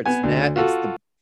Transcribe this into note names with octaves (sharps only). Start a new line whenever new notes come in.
B3 G#5
D2
F4 F#4 A4